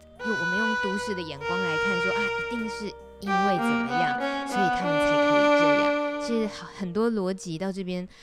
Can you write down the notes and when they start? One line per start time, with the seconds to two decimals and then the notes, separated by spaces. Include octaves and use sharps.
0.21 B4
1.43 A#4
3.28 G4
3.59 A#3
3.89 B3
4.21 C#4
4.52 B3
4.82 D4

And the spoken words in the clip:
用我们用都市的眼光来看说，说啊，一定是。因为怎么样，所以他们才可以这样。其实很多逻辑到这边